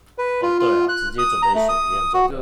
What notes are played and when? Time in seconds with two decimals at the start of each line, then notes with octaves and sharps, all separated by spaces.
0.18 B4
0.42 F4
0.59 F4
0.89 F#6
1.18 D#6
1.42 A#5
1.55 A3
1.69 D#6
2.14 F#4